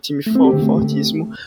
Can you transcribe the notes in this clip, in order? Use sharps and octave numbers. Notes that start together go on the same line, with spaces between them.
A3
C4
G4
D3
A3